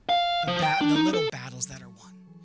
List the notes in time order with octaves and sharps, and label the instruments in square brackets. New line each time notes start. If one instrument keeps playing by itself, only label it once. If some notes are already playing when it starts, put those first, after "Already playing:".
[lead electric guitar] F5
F3
G5
D4
D#4
A4